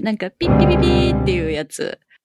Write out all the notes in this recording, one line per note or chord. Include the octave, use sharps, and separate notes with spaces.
C#2 B2 D3 G3 G#3 C4